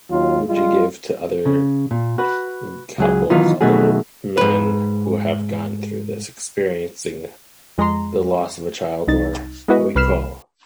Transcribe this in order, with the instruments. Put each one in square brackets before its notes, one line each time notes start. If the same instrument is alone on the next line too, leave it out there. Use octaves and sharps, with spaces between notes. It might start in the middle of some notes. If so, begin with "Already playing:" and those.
[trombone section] D#2 F#3 F4
G3 G#3 F4
[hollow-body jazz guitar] C#3
A#2
F#4 B4
C#2 F#3 G#4
D#3 E3 F#3 B3 D#4 F4
B2 D#3 F#3 A3 F#4 G#4
G#2 B4
[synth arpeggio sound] F2 G#3 G#4 A#5 C6
C2 D#4 A6
G#3 B3 E4 F#4 B4 D#5
C2 B4 B5 F6 C7 E7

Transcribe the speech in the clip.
would you give to other couples, other men who have gone through this, experiencing the loss of a child, or what we call